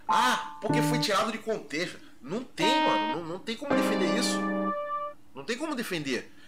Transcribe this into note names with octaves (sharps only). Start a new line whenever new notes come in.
A5 C6 D6
D#3 D4
D#4
G3 C4 D#4 G#4 D5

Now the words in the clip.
Ah, porque foi tirado de contexto. Não tem, mano. Não, não tem como defender isso. Não tem como defender.